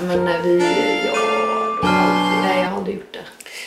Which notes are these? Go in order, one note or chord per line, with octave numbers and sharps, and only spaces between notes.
A#4
D4 A4 F5
A3 D6 D#7
B2 F#3 D4 G#5 A5 C6 F6 G6